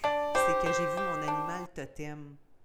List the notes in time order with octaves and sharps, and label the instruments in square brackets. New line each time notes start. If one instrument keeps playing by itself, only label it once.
[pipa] D4 [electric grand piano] D5
[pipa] G4 [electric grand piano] C5
[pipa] G4 [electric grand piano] C5
[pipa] G4
D4